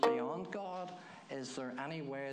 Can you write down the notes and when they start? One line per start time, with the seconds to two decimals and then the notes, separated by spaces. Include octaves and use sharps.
0.03 D#3 A#3